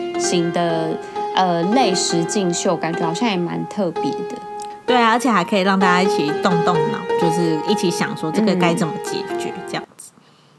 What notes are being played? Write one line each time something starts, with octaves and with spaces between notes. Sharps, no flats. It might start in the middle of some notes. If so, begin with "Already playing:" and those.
Already playing: F4
F4
G4
G#4
G#4
G#4
G4
F4
G4
G4
G4
G#4
G#4
A#4
G#4
G#4
G4
G#4
A#4
A#4
G#4
G#4
A#4
G#4
G4
F4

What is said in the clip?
型的呃类实境秀，感觉好像也蛮特别的。对啊，而且还可以让大家一起动动脑，就是一起想说这个该怎么解决这样子。